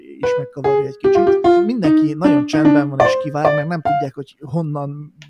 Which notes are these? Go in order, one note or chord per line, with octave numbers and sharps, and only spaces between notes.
B4
G#4
G4
F4
G4
F4
D#4
D4
D#4
D4
D5
C5
D5
F5